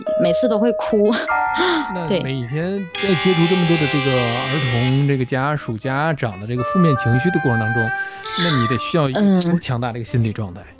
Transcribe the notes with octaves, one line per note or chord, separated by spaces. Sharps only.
D#5
F#5 A5 A#5 D6 F6 C7
G4 C5 G#5
D5
G5
A4
D6